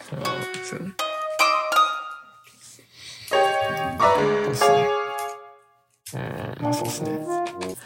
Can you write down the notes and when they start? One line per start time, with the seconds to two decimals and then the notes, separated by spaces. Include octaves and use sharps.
0.25 F#4
0.99 D#5
1.39 D#5 C6 D6 E6
1.72 D#6 F6
3.31 G4 C#5 D#5
4.00 B4 D5 E5 A#5 C#6 D6
4.15 D2 G#3
4.61 G#4 C#5 F5 D6
6.62 D4
6.74 A#2
6.96 D#3
7.26 F4
7.54 F#2